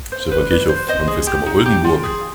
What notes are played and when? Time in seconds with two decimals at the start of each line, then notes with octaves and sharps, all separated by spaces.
0.12 C5
0.32 B4
0.50 B4 D5
0.69 C5
0.88 C5 D#5
1.08 G#4
1.27 G4
1.46 D#4
1.66 G4
1.84 F4
2.03 G#4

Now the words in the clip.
Stefan Kirchhoff, Handwerkskammer Oldenburg.